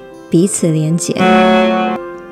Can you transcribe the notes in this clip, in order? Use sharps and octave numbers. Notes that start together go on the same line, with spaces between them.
F#3 A3